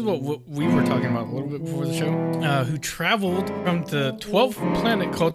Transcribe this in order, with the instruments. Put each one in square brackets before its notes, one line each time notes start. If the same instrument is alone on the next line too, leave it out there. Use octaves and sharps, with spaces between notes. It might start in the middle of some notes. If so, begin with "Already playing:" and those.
Already playing: [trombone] B2
[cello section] A2 F3 G#3 B3 [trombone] C#3
[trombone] D3
E3
[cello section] B2 G3 B3
[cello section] F#2 D3 G3 C4 E4 [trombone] G#3
[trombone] A3
G#3
[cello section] D2 C#3 F3 A#3 D#4 [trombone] G3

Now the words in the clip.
what, what we were talking about a little bit before the show. Uh, who traveled from the 12th planet called